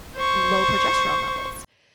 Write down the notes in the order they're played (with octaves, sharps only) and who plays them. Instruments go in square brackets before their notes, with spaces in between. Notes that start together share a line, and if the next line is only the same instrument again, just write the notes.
[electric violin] C5 C#6